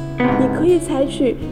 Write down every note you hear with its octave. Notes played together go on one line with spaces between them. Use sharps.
G#2 C3 B3